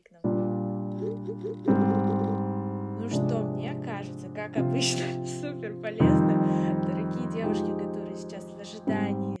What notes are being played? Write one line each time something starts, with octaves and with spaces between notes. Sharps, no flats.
A#2 G3 D4 F4
G#2 G3 C4
C3 F3 G#3 D4
C3 F3 C4 F4
F2 D#3 G3 C4 D#4
F3 G#3 D#4 G4
G#2 G3 C4